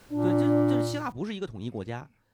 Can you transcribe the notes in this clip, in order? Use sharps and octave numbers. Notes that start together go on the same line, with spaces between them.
A#2 D4